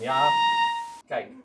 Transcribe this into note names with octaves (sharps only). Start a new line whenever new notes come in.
A#5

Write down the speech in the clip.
ja, kijk,